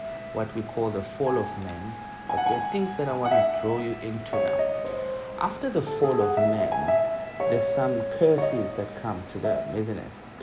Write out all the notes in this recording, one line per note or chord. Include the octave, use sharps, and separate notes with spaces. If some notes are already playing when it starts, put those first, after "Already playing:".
Already playing: E5
G#5
G#5
F#5
G#5
F#5
E5
C#5
D#5
C5
A4
G#4
F#5
E5
E5
G#5
E5
C#5
C#5
D#5
E5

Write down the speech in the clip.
what we call the fall of man. But there are things that I want to draw you into now. After the fall of man, there's some curses that come to them, isn't it?